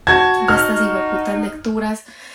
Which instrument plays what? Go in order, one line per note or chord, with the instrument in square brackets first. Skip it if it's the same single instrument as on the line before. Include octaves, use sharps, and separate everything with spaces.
[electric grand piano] F#4 A5 [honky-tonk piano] G#6
[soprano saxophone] D#4 [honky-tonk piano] F6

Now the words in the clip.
de estas putas lecturas